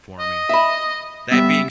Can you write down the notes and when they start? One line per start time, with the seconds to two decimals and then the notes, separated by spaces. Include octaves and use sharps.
0.20 D#5
0.49 E5 B5
1.31 G3 B3 E5